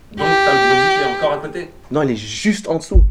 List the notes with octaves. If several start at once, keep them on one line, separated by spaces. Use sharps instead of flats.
G4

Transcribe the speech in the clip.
Donc, tu as le Burundi qui est encore à côté? Non, il est juste en dessous.